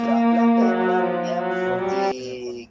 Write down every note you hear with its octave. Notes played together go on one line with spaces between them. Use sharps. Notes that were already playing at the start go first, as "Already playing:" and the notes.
Already playing: A#3
F#3
F3
F#3
G3